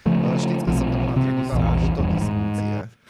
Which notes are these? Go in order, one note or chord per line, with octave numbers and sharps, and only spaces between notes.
C#3 F3 A3
B1 C3 F3
C3 C4
A#1 E2
D#1 E2 G2
G#2